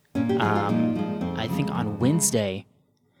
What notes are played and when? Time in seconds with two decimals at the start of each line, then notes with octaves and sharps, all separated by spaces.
0.15 A#2 C#4
0.29 G4
0.42 F3 G#3 G#4
0.55 F4
0.69 A#2 D#4
0.95 F3 G#3
1.21 F2 C4
1.48 C#3 F3 G#3
1.75 F2
2.00 C#3 F3 G#3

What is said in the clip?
um, I think on Wednesday